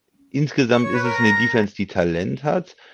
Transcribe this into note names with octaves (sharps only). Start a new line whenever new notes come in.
C#6
C#5
B4
A#4
A#5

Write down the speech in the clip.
insgesamt ist es eine Defense, die Talent hat,